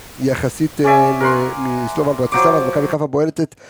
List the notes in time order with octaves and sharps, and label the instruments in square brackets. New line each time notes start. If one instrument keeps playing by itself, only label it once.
[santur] C#4 D5 E5 G#5
A#4 F#5 C6
F3 F#3 D6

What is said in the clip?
יחסית אה, ל- מסלובן ברטיסלבה, אז מכבי חיפה בועטת